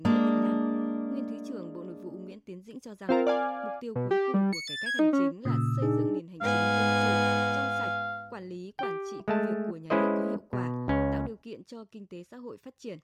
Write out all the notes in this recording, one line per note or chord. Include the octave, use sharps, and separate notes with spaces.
G#3 A#3 D4
C4 F4 A#4
D5 F5 G#5
B2
G4
G3
C#7
A6
G#6
D#4
C#4
A#2 C#3 D#6 E6
E6
D4 D#4 G#4
G#2 B3 F5 G#5
G4 G5
G#3 A3 A5
G#3 C#4 E4 B4 C5 D#5
B2
C#2 C#4